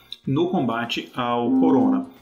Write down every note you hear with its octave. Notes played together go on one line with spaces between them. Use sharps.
C4 G#4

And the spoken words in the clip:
no combate ao corona.